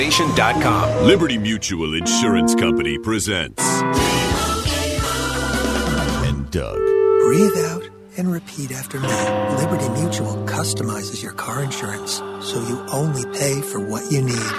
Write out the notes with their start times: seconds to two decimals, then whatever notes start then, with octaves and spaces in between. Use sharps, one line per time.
0.12 C6
0.26 E3
0.42 G#5
0.55 D#4
0.69 A2
0.83 D#5
0.96 B4
2.01 A#3 F4
3.58 C3 E3 F#3 G3 B4
3.92 F2 G#3 G#4
5.38 A3
6.70 G4 A4
9.03 G#2 E4 C5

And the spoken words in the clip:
ekexcavation.com. Liberty Mutual Insurance Company presents. And Doug. Breathe out and repeat after me. Liberty Mutual customizes your car insurance so you only pay for what you need.